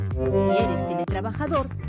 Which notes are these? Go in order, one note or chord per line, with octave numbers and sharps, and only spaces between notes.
C3
G3
F5
C4
F3